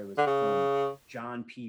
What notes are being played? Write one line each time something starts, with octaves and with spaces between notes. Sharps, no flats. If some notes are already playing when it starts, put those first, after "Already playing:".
D3
C#3